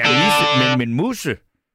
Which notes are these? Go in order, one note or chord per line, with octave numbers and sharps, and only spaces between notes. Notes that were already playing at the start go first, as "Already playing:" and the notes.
D4 A4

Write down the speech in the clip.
Ja, Misse, men, men Musse,